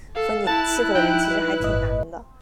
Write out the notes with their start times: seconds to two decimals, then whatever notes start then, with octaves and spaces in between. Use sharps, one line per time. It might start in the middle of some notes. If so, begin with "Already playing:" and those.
0.15 A4 F5
0.47 E4 A5 F#6
0.95 F3 D#4 G5
1.30 B4
1.60 G1 A2 D#5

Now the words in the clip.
和你契合的人，其实还挺难的，